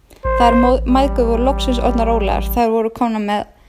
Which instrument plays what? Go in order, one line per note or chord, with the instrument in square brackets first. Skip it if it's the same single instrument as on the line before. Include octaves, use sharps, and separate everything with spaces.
[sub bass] A1 [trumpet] C5
[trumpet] G3